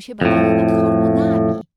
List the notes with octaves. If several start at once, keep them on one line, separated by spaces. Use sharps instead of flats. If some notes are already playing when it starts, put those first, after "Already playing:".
F2 A2